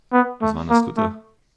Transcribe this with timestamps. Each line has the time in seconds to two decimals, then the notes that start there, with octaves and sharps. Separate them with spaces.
0.13 B3
0.41 A3
0.70 A#3
0.97 A3